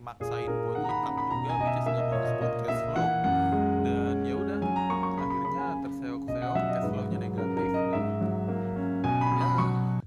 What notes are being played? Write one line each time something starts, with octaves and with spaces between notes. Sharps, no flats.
A#2 G#4
A#3 A#4
D#3 F#5
A#5
B5
C#4 B5
B5
B2 A#5
G#5
B2 D#5
E5
A#3 E5
D#5
A#2 C#5
D#5
A#3 D#5
A#3 E5
E3 F#5
F#2 F#5
G#3
G#3
C#4
C#4
F#3 G#5
A#5
A#3 C#6
C#6
C#3 B5
B5
C#3 B5
G#5
C#3
C#3
B2 D#5
F#5
F#3 E5
D#5
G#2 B4
F#3
C#3 A#4
A#4
C#3
D#5
G#2 E5
F#3
A#3
C#4
B2 G#5
B5
B2
B5
F#3 C#6